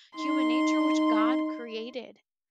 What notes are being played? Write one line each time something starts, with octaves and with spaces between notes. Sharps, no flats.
D#4 C6